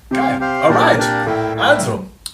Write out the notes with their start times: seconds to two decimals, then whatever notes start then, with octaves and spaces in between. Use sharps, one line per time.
0.11 C3 G4 C5 F5
0.40 G4 C5 F5
0.69 A#2 D4 G4 A#4 D5
0.97 D4 G4 A#4 D5
1.26 A2 E4 A#4 E5 G5
1.55 E4 A#4 E5 G5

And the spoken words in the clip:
Geil. Alright. Also,